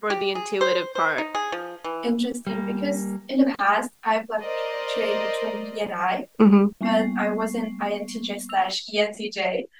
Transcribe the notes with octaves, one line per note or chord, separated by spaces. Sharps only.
G4
G#4
C5
C5
D#4
G#4
F3
E3
G3 A#3
A#4 C5 D5 D#5
G3 A#3 B3 C#6 C7
E6 F7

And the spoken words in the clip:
for the intuitive part. Interesting because in the past I fluctuate between E and I, Mm-hmm. but I wasn't INTJ slash ENTJ.